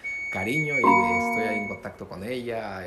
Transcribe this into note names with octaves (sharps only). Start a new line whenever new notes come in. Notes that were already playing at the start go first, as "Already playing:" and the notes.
C#7
A#3 F#4 A#5 B5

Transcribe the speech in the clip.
cariño y estoy ahí en contacto con ella.